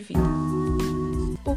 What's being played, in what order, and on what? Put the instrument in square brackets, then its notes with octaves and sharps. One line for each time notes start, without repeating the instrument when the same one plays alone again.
[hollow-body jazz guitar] E2 D#3 [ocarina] F#4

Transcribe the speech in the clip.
vida. O